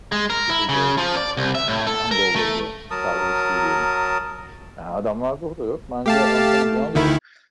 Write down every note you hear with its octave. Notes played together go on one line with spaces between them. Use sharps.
G#3
A#4
E4
C#3
F3
D5
C2
E5
A2
A4
A#4
A3
F#3 A#4 A5 D#6
A3 G4 F5 A5
D2 D#3 E4